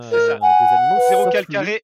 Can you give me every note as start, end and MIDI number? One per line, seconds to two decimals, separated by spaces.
0.11 0.31 70
0.42 1.29 78
0.42 0.76 80
0.97 1.39 71